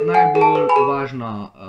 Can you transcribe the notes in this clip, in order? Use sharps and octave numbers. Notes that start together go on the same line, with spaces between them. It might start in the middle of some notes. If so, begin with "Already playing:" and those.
Already playing: A4
F#5 G#5
G#4
A5
B4
G#5 B5
G#4